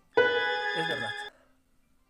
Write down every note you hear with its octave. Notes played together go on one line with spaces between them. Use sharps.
G#4 B4 G#6 A6